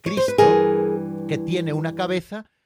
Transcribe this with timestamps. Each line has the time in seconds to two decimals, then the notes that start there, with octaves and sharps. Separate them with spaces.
0.06 C#5
0.17 C5
0.28 B4
0.38 G2 E3 G3 G#4 A#4